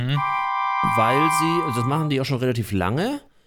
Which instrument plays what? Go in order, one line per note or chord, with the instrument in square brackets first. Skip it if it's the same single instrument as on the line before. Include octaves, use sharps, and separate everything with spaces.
[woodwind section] G5 B5 C6 D6